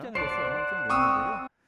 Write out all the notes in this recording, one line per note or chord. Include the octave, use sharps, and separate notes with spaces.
C5 D5 F#5 A5 C7
C4 C#6 D#6 E6